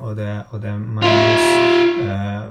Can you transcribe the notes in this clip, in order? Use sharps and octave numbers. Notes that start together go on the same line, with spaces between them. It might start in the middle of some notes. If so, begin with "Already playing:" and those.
F4 E5